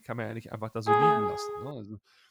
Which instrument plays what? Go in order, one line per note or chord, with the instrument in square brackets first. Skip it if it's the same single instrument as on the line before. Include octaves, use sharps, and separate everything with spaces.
[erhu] G#4